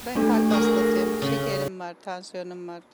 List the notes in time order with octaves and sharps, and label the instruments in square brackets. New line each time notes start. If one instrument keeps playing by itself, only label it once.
[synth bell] A3 D4 A4
[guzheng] F#4 G#4 A#4
C#3